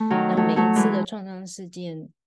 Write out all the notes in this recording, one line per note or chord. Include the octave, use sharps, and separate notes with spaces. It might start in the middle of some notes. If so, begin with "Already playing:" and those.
Already playing: A3
D#3 F#3
F#3 A3
F#3 A3
E3 G#3